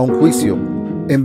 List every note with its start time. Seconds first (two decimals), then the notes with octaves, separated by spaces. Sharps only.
0.08 A#3 F#4
0.25 B3
0.41 D#3
0.57 F#3
0.73 G#3
0.90 E3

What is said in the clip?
un juicio en